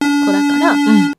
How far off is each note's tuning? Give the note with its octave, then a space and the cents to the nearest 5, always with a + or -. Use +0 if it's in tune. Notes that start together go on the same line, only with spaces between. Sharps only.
D4 -40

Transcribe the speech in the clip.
子だからうん。